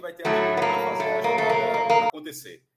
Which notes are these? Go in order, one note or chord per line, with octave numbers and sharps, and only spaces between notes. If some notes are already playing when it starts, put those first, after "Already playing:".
A2 F#3 A3
B3
A#3
A3
A#3
A3
A#3
A#3
A#3